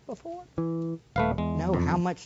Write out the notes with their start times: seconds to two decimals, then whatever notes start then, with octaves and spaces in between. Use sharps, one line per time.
0.58 E3
1.16 D#1 A3 B4 F5
1.38 E2 G#3
1.74 F2